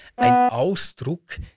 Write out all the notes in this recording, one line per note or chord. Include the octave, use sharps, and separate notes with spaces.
B3